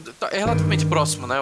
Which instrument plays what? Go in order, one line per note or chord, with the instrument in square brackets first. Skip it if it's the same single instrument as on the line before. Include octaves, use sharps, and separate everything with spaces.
[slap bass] G2 D#3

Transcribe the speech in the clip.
tá, é relativamente próxima, né?